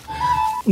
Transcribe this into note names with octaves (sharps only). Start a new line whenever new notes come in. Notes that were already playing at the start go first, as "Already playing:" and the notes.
A5
B5
A5